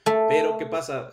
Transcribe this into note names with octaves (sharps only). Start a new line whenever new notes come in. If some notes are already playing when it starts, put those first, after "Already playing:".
A3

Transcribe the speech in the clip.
Pero, ¿qué pasa?